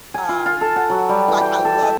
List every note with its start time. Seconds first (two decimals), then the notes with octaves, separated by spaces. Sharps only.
0.14 G#5
0.29 F4
0.46 F4
0.61 A4
0.76 F#5
0.90 F#3
1.09 G3
1.28 E3
1.41 G5
1.65 A4
1.82 E5